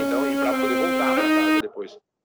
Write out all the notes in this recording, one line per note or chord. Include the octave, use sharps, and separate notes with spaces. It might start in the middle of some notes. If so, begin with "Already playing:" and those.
Already playing: C#4
C4
D#4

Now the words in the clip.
Então, e para poder voltar para casa depois.